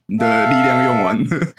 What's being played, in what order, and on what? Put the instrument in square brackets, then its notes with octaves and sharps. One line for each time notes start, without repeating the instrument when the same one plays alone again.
[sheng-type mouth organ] A4 E5 [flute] F5